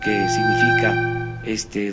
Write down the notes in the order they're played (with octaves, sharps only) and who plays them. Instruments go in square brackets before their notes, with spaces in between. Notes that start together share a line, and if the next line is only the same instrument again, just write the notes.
[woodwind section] A#2 E3 [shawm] G5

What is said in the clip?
que significa este